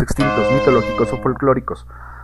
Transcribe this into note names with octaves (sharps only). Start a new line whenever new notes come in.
G#2 C5